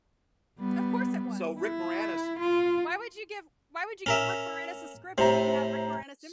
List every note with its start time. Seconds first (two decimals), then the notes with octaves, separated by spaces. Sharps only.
0.59 G3 B3
1.59 E4
2.39 F4
4.06 C#4 A#4 E5
5.18 A2 C3 C5 A#5